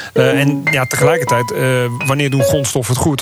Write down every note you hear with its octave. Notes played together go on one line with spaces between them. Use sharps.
A#4
C#3
C7
B4
B5
D#7
C#5